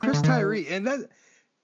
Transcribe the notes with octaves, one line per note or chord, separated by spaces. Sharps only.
A3
D3
D#3